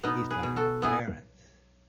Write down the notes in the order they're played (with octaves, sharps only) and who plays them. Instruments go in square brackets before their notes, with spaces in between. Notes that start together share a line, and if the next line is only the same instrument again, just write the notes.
[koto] B2 B3 D#4
G#4 B4
B2
F#4 A4
B3 E4 G#4